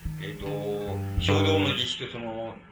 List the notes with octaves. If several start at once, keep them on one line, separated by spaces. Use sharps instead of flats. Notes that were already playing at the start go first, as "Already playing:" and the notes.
D#3
D#3
D3
G2
F2
G2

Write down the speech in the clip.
えっ、ー、と、衝動の実施とその、